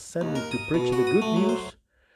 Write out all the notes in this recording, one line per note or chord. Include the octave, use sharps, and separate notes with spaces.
D#2
A#4
D#6
B2
F#4
D#6
A3
F#3
C5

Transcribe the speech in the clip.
sent me to preach the good news